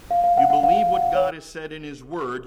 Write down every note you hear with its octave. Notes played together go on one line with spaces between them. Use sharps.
F5
F5
F#5
F#5
F5
C#5